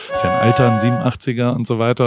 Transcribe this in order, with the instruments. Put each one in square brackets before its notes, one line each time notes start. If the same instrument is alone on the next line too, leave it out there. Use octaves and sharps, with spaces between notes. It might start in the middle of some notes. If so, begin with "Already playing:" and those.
[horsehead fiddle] C#5 F#5